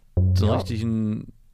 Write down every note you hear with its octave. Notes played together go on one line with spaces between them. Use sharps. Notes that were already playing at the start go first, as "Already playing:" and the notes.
F#2